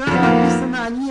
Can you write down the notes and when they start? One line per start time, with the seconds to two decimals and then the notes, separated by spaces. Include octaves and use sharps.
0.07 F2
0.11 F3
0.15 B3
0.19 D#3
0.23 A#3